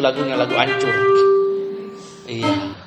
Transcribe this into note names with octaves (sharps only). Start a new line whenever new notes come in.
C4
D4
F4
G4
G4
D4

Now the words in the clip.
lagunya, lagu hancur. Iya.